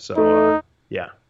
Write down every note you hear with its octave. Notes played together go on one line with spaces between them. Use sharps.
A3 D#4